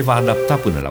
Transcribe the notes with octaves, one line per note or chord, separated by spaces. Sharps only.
G4 C5